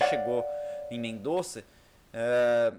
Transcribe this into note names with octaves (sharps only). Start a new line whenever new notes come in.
C#5 D5 F5 F#5